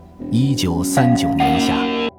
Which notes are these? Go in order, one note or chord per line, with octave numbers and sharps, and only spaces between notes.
E1
F#2
F5
A#3 D#4 F#5